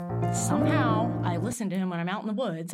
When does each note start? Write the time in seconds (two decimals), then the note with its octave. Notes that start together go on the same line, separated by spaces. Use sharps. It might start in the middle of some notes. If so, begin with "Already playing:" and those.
Already playing: F3 F4
0.09 A#1
0.22 F3 F4
0.36 A2
0.51 D4
0.61 A#1 D#3 D#4
0.88 F3
1.14 A#1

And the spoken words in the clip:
somehow I listen to him when I'm out in the woods.